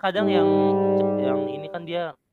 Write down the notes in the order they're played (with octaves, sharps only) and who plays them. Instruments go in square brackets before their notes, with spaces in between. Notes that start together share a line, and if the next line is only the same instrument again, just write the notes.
[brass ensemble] G#2 G3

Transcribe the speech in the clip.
kadang yang yang ini kan dia